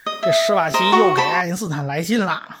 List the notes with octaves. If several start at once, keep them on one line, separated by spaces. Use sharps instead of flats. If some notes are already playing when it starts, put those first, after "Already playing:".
D#5
E5
A#4 C5 D#5
F#4 C#6
C5 A5 B5